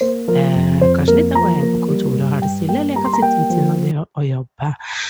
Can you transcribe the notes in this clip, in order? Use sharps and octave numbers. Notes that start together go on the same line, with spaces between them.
A#3 C5
F3 A#4
F2
F2 C5
A#3 A#4
F3 A#5
A#3
G3
G2
G2 G5
A#3 G5
G3 A#5
C6
A#5
A#3 G5
F3